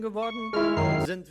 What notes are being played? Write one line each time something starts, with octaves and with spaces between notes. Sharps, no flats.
C#6
G#3 E4 F6
F#2 D#3 C7